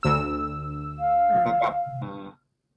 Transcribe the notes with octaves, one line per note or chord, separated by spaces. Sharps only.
D2 E6
F5